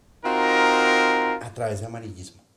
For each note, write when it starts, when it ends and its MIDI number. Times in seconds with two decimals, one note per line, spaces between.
0.25 1.36 60
0.25 1.36 63
0.25 1.36 65
0.25 1.36 66
0.25 1.36 70